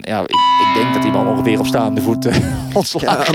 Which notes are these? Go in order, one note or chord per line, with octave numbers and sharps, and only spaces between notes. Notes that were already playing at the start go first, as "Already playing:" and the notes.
C3 B5